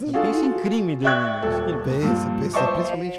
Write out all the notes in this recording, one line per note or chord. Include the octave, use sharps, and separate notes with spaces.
F4 F#4 G#4 A4
D5 E5 G5 C#6 F#6 G#6
D#1 A4
G2 A#2 F3
C5 D#5 E5 A5 C#6 D6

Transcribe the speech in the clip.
pensando- pensa em crime dormindo. Isso que ele pensa. Pensa, pensa. Principalmente